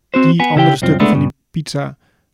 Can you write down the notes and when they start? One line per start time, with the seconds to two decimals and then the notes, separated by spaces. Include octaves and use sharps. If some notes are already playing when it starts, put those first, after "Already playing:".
0.14 C4 F#4 C5
0.40 B3 B4 G#5
0.56 C#3 E4 G4 G5
0.82 C2 F#2 C4 F4
1.00 G#3 A3 B3 D4 E4
1.14 G2 B2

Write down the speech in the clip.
die andere stukken van die pizza